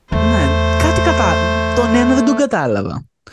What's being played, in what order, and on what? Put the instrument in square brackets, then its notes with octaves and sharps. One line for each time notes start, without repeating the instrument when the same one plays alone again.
[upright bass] E2 [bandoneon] A3 [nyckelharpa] C5